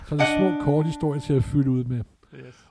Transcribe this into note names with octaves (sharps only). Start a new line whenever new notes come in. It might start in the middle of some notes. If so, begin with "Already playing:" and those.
D4 D#5 F#5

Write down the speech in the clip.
så er det små, korte historier til at fylde ud med. yes.